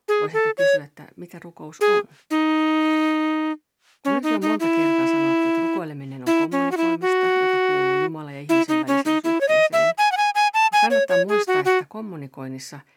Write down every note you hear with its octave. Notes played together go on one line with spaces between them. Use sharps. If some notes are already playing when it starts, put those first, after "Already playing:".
G#4
A4
C#5
G#4
D#4
C#4
D#4
D#4
E4
E4
C#4
F#4
E4
F#4
E4
D#4
C#4
D#4
E4
C#5
D#5
E5
G#5
F#5
G#5
G#5
A5
G#5
C#5
C#5
G#4
F#4
F#4